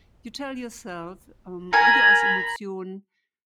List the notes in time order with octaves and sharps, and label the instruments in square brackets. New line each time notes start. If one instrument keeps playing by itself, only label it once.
[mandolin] A#4 G#5 [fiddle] A#5 B5